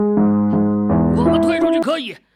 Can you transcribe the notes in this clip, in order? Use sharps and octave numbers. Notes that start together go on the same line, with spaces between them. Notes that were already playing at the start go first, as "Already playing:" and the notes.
Already playing: G#3
G#2
G#2
E2
E4
E4